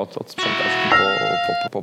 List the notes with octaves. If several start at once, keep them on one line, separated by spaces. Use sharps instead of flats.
E4 F#4
F5 E6 F6 A#6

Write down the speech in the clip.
od, od sprzątaczki po, po, po